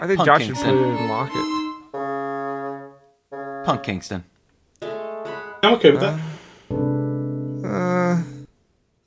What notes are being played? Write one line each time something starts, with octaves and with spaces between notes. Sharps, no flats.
C#4 D4 A#5
A4
D#4 C6 E6
C#3
C#3
G#3 A3 A4
G#3 F#5 B5
C3 G#3 D4 A4 B4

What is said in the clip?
I think Punk Josh should put it in lock it. Punk Kingston. I'm okay with that. Uh,